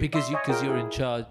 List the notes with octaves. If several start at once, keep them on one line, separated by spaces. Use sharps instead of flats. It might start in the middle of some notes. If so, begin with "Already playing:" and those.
D5 E5 C6
C#5 D#5 G#5
F4 G#4 A#4 G5
E4 G#4